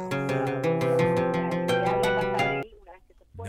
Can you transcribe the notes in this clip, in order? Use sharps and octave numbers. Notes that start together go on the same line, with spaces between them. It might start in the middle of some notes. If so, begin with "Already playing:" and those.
Already playing: F#3
C#3
C3
C3
E3
C3
F3
C3
F3
F3
B2 G5
G3
G3 F#5
G3
C#3 F5